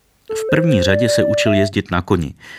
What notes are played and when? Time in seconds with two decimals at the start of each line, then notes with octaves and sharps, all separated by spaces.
0.29 A4
0.49 C5
0.68 C5
0.88 D5
1.07 D5
1.46 E5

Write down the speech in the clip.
V první řadě se učil jezdit na koni,